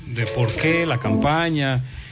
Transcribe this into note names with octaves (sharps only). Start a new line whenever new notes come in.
F4 A4 C5 C#5
F#2 A#2 D#4 A#4 G#6
C#6
C6
F#3 G3 A3 C4 E4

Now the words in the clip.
de por qué la campaña